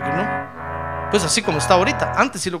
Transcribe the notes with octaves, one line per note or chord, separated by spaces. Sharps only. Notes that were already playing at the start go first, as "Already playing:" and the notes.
Already playing: F#2 C#3 F#3 B3
E2 C#3 E3
E2 B2 G#3 G#5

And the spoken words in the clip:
que no? Pues así como está ahorita. Antes sí lo